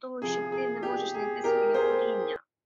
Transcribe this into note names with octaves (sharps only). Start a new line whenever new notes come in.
C3 F3 G#4
G#4
G4
G#4
G4 A#4
G#4 C5